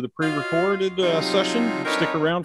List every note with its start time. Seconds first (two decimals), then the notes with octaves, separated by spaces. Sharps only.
0.22 F4 F#4 C#5 D#5 F5
1.03 C3 F#3 G3 D#4 F4 A4
1.85 C4 D4 D#4 A#4 B4 C#5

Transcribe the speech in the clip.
the pre recorded uh, session, stick around